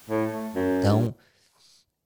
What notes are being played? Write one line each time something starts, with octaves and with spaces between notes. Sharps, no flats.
A2
A3
F#2
G2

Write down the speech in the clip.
Então